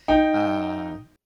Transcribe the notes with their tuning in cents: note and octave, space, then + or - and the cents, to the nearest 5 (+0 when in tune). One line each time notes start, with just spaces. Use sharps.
D#4 +0 G5 +0